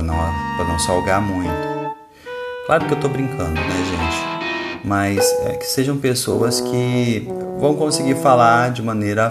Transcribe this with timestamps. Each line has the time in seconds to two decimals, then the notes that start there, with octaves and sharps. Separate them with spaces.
0.12 C#2 A#3 A#5
1.45 D3 D#4 A4 A5
2.26 B4
2.80 D3 D#3 F#3 C#4 G4 G6
3.56 C3 G#3 A3 D#4
3.99 E3 B3 E4 G#4 C5 A5
4.42 F2 D#4 F4
5.17 B4 G#5
6.29 B2
7.27 F#3
7.89 E3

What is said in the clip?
não, não salgar muito. Claro que eu estou brincando, né, gente? Mas é, que sejam pessoas que vão conseguir falar de maneira